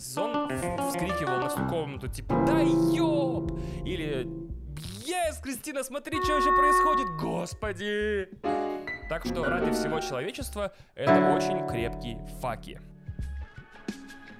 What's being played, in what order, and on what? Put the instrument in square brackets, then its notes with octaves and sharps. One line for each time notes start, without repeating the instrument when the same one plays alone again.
[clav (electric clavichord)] D4
D4
C3
F3
C#4
F3
D5
F#4
D4
C2
[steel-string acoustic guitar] A2 C#3 E3 F3 G3 A#3
[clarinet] F#4
[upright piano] G#3 D4 F#4 G#4 F5
B6
F2 B2
B2 A#3 C4 F6 F#6
A3 A#3 D#4 F#4 G4 A4
F#4 G5
[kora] D3 F#3 E4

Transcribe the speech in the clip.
сезон вскрикивал на всю комнату типа «Да ёб!» или «Ес, Кристина, смотри, что вообще происходит, господи!» Так что ради всего человечества это очень крепкие факи.